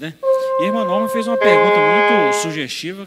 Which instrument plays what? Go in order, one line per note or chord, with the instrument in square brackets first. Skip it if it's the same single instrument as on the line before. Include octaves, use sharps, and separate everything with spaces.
[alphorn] C5
[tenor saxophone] G#3